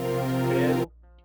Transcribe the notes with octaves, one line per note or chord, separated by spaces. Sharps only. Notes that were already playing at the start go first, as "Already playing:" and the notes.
Already playing: C3 F3 C4 F4 A#4
F4